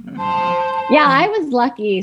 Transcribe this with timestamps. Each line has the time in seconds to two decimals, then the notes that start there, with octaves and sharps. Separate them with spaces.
0.19 C5 A5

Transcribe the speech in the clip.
aw. Yeah, I was lucky.